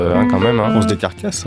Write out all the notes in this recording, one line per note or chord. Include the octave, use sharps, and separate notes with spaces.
B3
A#4
A3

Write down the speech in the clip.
Hein, quand même. Hein. On se décarcasse.